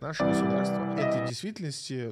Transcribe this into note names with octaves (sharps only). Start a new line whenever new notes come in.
C2 C3 E3 G3 D5
E5
D#5